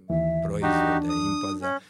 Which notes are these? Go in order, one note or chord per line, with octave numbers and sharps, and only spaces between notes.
D#2 E3 E5
D4 D#4 F#4 G4
D#6
C#4